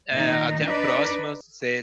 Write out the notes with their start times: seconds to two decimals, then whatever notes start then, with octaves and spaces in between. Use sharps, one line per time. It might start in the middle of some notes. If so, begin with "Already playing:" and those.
0.14 A#2 D#3 D#4
0.64 D4 D#4 B4 D5